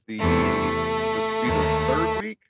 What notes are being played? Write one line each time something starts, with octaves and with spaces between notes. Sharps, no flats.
E2 C3 E3 A3
D#2 D#3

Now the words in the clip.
The this would be the third week.